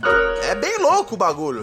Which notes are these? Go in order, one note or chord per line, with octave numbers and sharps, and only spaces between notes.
A#4 C#5 D#6 F6 F#6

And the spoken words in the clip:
É bem louco o bagulho,